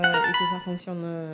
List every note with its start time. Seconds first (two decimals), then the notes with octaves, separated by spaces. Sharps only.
0.04 F#5
0.14 A#4
0.24 A5
0.34 B5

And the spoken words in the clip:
et que ça fonctionne